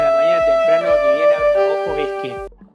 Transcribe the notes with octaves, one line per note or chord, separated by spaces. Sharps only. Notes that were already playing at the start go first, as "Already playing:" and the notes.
Already playing: E5
D5
G4